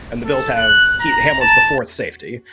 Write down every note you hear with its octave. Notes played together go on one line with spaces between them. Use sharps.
A4
F#6
A#5
A5